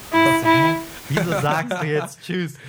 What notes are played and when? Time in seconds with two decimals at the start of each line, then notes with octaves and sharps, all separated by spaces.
0.12 E4
0.45 E4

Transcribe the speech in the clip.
Und du so, hä? Wieso sagst du jetzt Tschüss?